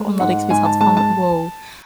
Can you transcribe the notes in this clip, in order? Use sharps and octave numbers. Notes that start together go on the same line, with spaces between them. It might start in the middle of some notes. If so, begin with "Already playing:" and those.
Already playing: G#3 A3
G#2 F#5
G#2 G#5
A5
G#3 A5
A5